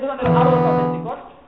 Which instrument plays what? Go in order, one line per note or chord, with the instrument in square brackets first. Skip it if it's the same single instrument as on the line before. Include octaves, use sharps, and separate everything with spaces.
[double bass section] D3 E3 [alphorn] B3